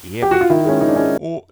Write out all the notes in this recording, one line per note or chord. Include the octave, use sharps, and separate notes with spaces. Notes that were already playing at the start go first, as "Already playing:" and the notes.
G4
F#4
F4
D#3 E4
G#3 C#4
D#3 D#4
D4
G#3 C#4 D#4